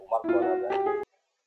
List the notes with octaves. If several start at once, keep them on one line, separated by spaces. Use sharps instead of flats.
E4
F4
F#4
G4
G#4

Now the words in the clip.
Umar suara hartanya dikasihkan.